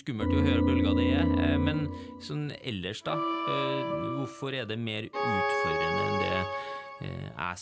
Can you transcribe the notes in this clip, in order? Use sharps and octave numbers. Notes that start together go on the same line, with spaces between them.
F2 A#3 C4 D4 B4 B5
E4 D5
G#4 C#5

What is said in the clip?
skummelt å høre bølger det er. Men sånn ellers, da. Hvorfor er det mer utfordrende enn det jeg